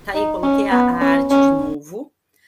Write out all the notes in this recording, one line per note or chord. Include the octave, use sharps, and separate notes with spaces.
D#4
C#4
B3
C#4
C#4